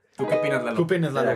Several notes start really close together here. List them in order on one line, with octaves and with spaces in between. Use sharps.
G#4 D#4 B4 D#5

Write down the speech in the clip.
¿Tú qué opinas, Lalo? ¿Qué opinas, Estoy de Lalo?